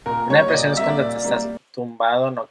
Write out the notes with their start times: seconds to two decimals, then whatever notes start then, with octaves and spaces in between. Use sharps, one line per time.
0.06 A#2 A#4
0.29 G3 A#3 C#5
0.48 D#5
0.53 A#2 D5
0.66 D5
0.76 G3 A#3 E5
0.88 D5
1.00 A#2
1.24 G3 A#3